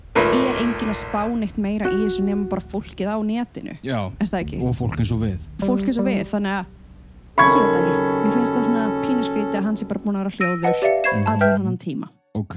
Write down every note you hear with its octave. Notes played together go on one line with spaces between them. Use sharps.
G#1 A#2 A3 A#4 B4
F#4
D2
D#2
G3
G3
F#1 D#2 C4 C#4 A4 B5 C#6 G#6
E6 A#6 D7 D#7
B4 D#5 F#5 A5
G4 D5 E5 F5 C#7
C5 B5 C#6 G#6 C7 E7
A5
B4 E5 G5 F6 G6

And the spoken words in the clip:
það er engin að spá neitt meira í þessu nema bara fólkið á netinu Já, er það ekki? og fólk eins og við. fólk er svo við, þannig að ég veit ekki, mér finnst það svona pínuskríti að hann sé bara búin að vera hljóður Mhm. allan hann tíma Ok.